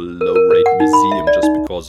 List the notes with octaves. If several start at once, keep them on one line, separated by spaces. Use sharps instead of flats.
A#4
A#4
A#4
F#5
D#4
B5
E5
D5
D#4